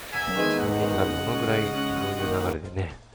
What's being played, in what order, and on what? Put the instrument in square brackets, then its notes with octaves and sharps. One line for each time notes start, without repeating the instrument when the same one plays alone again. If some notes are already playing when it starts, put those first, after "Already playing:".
[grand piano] E2 [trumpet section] E5 G#5
[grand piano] D#3 G#3 B3 D#4
[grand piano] E2 [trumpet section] D#5 F#5
[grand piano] D#3 G#3 B3 D#4
C#3
G#3 C#4
C#3
G#3 C#4
F#2
D#3 A#3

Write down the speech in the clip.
うんその辺がどのぐらい、どういう流れでね、